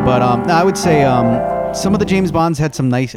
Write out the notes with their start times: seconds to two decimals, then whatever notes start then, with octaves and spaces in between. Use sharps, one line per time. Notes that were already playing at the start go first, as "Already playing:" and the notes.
Already playing: D2 D3 G3
0.83 A1 A2 G3 F5 A5
0.99 E5 G5
1.16 C5 E5
1.33 D5 F5
1.50 C5 E5
1.83 A1 G2 E3